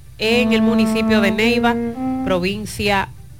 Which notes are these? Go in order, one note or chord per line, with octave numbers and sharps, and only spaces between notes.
A3
A#3
C4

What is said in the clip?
en el municipio de Neiva, provincia